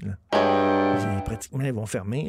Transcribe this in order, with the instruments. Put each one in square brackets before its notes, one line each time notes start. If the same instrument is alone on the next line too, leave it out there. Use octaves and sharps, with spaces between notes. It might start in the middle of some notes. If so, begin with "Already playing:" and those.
[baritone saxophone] G2 [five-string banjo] F#3 G#3 [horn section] E5 G5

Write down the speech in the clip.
Là. Pratiquement, ils vont fermer.